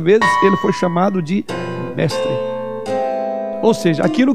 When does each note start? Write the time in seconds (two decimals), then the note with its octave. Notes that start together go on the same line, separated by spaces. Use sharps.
0.22 B5 C#6 A#6
1.49 F#2 B2 F3 G3 B4
2.10 B2 A3 A4 C5 A#5
2.86 G#3 B3 C4 E4 G4
4.03 D#4 F4 D5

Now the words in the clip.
vezes ele foi chamado de mestre. Ou seja, aquilo